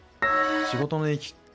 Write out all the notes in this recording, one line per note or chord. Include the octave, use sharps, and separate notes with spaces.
D#4 C#5 F#5 B5 E6 A#6